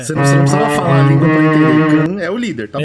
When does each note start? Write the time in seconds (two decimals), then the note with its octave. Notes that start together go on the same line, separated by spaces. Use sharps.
0.16 C#3
0.51 D3
0.86 C#3
1.20 D#3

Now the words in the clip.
Você não, você não precisava falar a língua pra entender. Khan é o líder, tá bom?